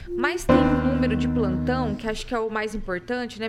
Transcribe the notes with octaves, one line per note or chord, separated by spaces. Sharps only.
F4
D#2 B3 C4 D4 B4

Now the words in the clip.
Mas tem um número de plantão, que acho que é o mais importante, né?